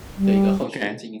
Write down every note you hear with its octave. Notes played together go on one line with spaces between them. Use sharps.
G3